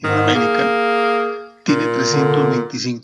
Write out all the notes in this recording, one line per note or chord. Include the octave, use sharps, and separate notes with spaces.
G#2 D#3
A#3 G#4
A#2
D3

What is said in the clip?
el América, tiene 325.